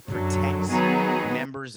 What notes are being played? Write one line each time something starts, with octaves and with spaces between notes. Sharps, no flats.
F#2 D3 F#3
D#3 F#3 B3 D#4 G#4